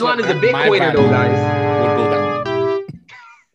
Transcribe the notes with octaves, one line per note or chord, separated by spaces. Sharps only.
B4
G#2 B2 D3 G#4
D5
E4 G4